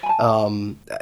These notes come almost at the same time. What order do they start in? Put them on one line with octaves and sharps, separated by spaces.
G#5 B5 A5